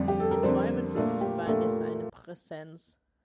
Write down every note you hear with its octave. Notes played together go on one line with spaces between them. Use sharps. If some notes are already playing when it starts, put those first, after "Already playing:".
Already playing: F2 D3 G3 D4 D5
G4
A4
A#4
F2 D3 G3 D4 C5
A#2 A3 D4 F4 A4
G4
A#2 A3 D4 F4 A4